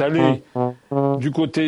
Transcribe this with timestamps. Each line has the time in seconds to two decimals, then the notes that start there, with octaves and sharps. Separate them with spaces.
0.19 C3
0.55 B2
0.92 C#3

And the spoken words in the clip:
allés du côté,